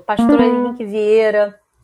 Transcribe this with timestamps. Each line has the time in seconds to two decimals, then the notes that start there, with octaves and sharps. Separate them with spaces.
0.19 A#3
0.29 D4
0.39 B3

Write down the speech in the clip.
Pastor Henrique Vieira